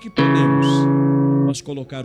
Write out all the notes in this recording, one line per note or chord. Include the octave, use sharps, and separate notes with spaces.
C#3 E3